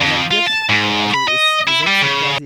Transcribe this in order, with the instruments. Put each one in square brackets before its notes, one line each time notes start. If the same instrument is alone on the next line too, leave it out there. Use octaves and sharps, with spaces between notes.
[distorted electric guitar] F2
F4
A5
G#2
B5
D#5
E4
G3
C#3